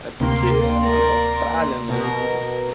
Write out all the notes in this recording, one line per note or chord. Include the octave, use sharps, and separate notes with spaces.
D2 C3 A#3 G5 C6
A#4 D5
B2 A#4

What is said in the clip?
É porque, mano, é Austrália, né? Agora-